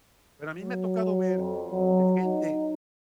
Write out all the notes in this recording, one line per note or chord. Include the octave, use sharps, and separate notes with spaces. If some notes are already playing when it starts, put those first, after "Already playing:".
F#3
F2
F#3
D#4